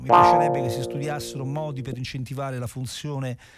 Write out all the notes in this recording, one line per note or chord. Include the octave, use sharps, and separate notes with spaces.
A#2 F3